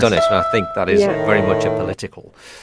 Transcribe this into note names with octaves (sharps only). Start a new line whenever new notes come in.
E5
A2 D#3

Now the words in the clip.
done it, and I think that is yeah. very much a political.